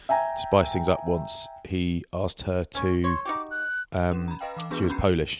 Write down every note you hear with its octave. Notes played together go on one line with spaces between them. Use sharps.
E5 G5 G#5 A#5
C#4 C#5
C#5 C6
D#4 F#4 G4 D6
F#6
C#4 E7
A#5 B5
B4 D#5 F5 G5
E3 F5 D6
B3 D4 F#4 G#4 B4
C#4 A#5 B5 G6 C7 C#7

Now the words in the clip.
to spice things up, once he asked her to. Um, she was Polish.